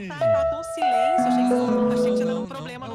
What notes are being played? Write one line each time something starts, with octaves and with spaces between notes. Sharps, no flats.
E5
F#5
E5
B3
B4
A3